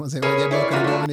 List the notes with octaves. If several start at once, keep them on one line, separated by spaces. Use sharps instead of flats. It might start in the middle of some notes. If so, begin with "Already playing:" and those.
G#4 A#4 B4 C#5 G#5
E4 C#5 D5
E3 A#3 F4 F#4
A3 D4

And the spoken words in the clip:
azért, hogy ebbe akarok bemenni,